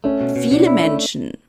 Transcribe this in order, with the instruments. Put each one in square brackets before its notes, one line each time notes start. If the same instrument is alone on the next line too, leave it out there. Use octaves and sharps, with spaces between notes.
[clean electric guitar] A3 [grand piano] C#4
[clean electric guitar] B2
B2
[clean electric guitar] B2 [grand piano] D4
[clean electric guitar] E4
A3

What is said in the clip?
viele Menschen,